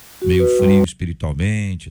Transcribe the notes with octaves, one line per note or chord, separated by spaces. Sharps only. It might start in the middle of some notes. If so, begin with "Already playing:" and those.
F#4
B4
G3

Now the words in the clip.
meio frio espiritualmente.